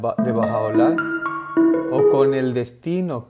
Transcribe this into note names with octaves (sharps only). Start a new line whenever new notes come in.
A3
D#5
E4
F6
C#6
E4
B4
G#4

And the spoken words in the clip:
de Bajaola, o con el destino